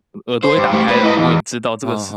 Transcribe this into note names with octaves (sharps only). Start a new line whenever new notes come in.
C5
G2
A3 G4
C4 B4
E4 D#5
E2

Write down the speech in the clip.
耳朵也打开了，然后也知道这个